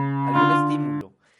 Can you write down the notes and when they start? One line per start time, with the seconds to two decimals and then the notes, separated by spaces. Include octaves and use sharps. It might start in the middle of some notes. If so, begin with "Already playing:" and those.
Already playing: C#3
0.35 D3 F4